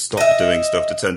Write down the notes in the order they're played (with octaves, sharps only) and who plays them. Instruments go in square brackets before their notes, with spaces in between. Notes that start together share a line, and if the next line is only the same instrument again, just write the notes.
[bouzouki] D#5 E5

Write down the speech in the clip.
stop doing stuff to turn